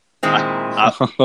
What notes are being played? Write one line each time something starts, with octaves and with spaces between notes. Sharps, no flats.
A#2 D#3 G#3 C4 E4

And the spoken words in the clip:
I